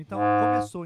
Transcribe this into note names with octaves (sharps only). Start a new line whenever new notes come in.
G#2